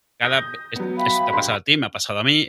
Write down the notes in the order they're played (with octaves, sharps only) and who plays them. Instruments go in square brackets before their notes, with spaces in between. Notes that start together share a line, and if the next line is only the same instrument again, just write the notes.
[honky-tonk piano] D#6 G6 A#6
F#3 B3
[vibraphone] E5 F5 G5 [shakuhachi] B5
[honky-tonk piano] G1 [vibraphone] C6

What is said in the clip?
Cada, esto te ha pasado a ti, me ha pasado a mí.